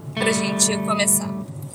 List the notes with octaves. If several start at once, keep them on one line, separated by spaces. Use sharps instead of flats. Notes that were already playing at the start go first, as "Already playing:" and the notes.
G3 A3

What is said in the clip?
pra gente começar.